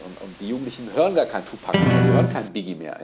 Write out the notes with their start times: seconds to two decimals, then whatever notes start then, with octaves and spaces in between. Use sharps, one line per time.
1.74 G3
1.78 F2
1.82 D3
1.86 B2
1.90 F#3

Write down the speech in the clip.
Und, und, die Jugendlichen hören gar kein Tupac mehr, die hören kein Biggie mehr.